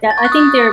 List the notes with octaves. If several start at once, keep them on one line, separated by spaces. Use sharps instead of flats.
A6
C#6
F#6
D#6
A6